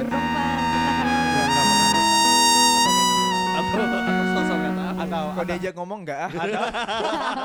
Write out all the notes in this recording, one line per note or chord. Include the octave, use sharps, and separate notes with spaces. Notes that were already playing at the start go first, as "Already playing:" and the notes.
Already playing: A#3
E2 A#5
E2
A#5
E2
B3 G#5
C#3
A#5
G#3
E4 A#5
B3
B3
F#3 B5
F#3
A#5
F#4
A#3 F#5
F#3
D#4
F#3